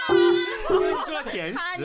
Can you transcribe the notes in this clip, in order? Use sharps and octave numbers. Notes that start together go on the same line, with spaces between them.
F4 G4
F#4 G#4